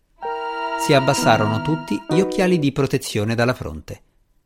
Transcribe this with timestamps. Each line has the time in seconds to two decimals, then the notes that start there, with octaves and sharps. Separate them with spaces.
0.23 E4 A#4 G5 A#5 F6
1.18 D#3 B3
2.10 D#4 F#4 B4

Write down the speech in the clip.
Si abbassarono tutti gli occhiali di protezione dalla fronte.